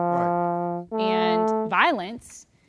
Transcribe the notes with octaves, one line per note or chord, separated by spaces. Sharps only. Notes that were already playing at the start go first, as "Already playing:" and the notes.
Already playing: F3
A3